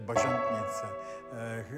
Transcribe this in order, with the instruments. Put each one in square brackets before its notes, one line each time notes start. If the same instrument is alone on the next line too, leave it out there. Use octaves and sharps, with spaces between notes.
[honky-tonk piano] C#5 E5